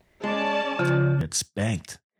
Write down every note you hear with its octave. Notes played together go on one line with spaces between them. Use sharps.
G#3 C#4 D5 A5
C#3 F3